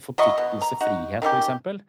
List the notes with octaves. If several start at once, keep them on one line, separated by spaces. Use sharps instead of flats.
F#3 E4 D#5 C#6
B2
A#5
D#4 F#4
D#3 C#4 E4 G4